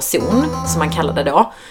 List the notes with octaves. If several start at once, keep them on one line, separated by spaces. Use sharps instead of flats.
E2 B3
C4
B3
C4
E2 C4